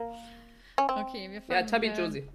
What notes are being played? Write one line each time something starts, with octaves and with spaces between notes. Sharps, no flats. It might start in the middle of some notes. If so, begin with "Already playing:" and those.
Already playing: A#3
C#4
C4